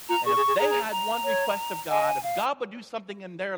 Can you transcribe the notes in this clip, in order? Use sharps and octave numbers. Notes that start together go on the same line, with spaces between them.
F4 A#5
G#4 C#6
G#4
G#4
G#4 A#5
A#5
A#5
C#5
D#5 G#5
G#5
F5